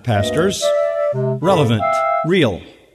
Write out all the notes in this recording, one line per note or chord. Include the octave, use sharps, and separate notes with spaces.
D2 G2 A#3 D#5
D5 E5
C3 G#3
F2 G#2 C#3 A4 B5
E5 F5 G5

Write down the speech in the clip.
pastors relevant, real,